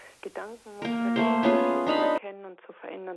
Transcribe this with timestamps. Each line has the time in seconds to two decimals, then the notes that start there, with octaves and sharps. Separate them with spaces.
0.82 A#3 A#4
1.16 A3 A#3 C5
1.43 B3 C#4 F4 G#4
1.87 D4 D#4 F5 B5